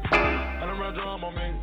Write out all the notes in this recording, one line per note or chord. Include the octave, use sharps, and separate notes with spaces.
F2 E4 G#4 D5 A5